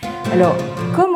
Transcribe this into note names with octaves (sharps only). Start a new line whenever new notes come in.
B3 F4
G3 A3 C4
F2 C#3 F3
C#3 F4
B2 D3 F3